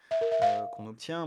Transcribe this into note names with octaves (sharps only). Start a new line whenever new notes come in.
E5
A#4
E5
F5